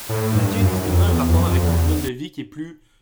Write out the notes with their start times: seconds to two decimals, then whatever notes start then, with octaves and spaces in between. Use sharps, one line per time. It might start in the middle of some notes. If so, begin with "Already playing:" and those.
0.09 A2
0.35 G2
0.60 F#2
0.86 F2
1.11 E2
1.28 F2
1.39 F#2
1.45 F2
1.63 E2